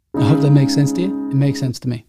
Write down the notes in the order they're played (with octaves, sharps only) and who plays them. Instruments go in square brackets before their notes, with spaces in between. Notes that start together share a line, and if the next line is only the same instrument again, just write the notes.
[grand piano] C#3 G#3 D#4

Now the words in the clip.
I hope that makes sense to you. It makes sense to me.